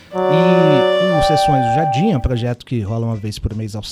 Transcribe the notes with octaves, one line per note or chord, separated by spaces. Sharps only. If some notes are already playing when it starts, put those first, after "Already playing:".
F#3 D5
G5